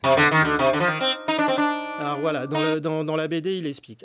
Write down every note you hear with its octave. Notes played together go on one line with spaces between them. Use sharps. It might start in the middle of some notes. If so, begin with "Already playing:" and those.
C3
D3
D#3
D3
C3
D3
F3
D#3
C4
D#4
D4
C4
D4
D#4